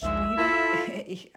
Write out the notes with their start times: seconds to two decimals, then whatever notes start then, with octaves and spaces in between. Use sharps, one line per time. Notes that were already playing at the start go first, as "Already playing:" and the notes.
0.02 A#1 D#2 G#3 E5
0.37 E4 F4 A4